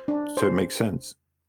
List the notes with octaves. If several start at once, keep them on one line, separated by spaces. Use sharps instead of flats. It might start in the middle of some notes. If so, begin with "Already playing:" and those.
Already playing: C5
D4
C5